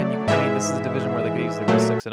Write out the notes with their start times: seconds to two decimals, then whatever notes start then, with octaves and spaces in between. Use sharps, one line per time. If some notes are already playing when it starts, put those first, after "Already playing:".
Already playing: F#3 A3 D5
0.28 G#2 E3 G#3 E5
1.68 A#2 F#3 A3